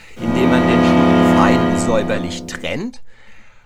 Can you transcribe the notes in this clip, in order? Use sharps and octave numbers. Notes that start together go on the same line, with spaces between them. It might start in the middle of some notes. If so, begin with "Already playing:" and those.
E2 G#2 F3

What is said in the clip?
indem man den Schutt fein säuberlich trennt.